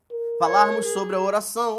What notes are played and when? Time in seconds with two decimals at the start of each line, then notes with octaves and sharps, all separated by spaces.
0.11 A#4
0.46 C#5
0.86 G#4